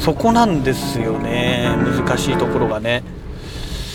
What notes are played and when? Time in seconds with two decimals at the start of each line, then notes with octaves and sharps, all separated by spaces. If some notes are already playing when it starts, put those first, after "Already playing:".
0.16 C#3
0.32 E3 G3
0.49 C#3
0.65 E3 G3
0.82 C#3
0.98 E3 G3
1.14 C#3
1.31 E3 G3
1.48 F#2
1.64 D3 F3 A3 C#4
1.80 F#2
1.98 D3 F3 A3 C#4
2.14 F#2
2.31 D3 F3 A3 C#4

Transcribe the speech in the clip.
そこなんですよね。難しいところがね。